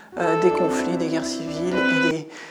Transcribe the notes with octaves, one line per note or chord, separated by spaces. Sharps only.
F#4
E4 A4
E4
D4
C4
F#4
E4
E4
E4
D4
E4
D4
C4 B4